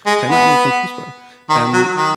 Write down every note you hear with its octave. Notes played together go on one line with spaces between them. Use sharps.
G#3
B3
D#3
F#3
D#3